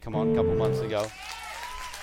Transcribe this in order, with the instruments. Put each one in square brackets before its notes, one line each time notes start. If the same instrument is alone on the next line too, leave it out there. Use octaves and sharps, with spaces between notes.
[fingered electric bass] D#3 A#3 [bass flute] A4
[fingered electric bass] F2
C3 G3